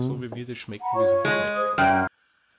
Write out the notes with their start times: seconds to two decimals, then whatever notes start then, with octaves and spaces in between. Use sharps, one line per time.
0.81 F#5 A#5 B5
0.94 F4 C#5 C#6
1.25 G#3
1.55 C5 D#6
1.78 F#2 D5 G5 F6